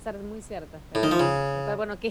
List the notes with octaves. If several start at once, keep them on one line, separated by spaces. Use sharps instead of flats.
A2
D#3
F3
C#3